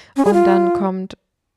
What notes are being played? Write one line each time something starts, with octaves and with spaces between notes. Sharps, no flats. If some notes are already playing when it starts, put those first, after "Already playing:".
C#4
G#4
F4